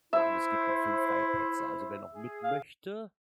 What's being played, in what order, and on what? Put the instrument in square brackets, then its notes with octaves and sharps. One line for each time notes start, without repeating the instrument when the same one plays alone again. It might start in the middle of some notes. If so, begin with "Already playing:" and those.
[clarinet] E4 [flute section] C5 [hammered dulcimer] E5
[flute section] G#4
[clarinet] F5